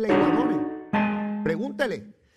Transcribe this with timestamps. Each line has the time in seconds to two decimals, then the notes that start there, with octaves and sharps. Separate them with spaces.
0.09 D4 D#4 F#4 A4 C#5
0.93 G#3 G#5 A5 C6